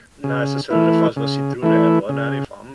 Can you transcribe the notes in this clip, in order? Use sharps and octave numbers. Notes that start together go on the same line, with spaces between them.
C#3
E3 A3 E4
C#3
E3 A3 E4
C#3